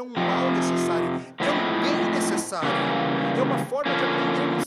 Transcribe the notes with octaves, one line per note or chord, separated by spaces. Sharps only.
F2 C3 F3
A2 F3 G#3 C4 E4
C#3 E3 G3 A#3 C#4
D3 F3 A#3 C#4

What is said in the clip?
um mal necessário, é um bem necessário é uma forma de aprendermos